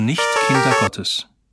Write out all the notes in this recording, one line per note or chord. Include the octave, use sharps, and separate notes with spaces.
A#4 D5
A4 C#5
G4 A#4
A4 C#5